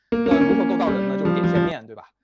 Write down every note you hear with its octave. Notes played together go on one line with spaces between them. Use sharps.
A#3
A#3
C#4
C#4
A#3
G3
F3
F3
F3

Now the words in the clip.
那如何构造人呢？就是点线面对吧？